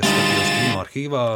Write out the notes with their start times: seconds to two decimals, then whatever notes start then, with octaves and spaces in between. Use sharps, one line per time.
0.03 D1 D2 G3 G#3 D#4 F4 A6 E7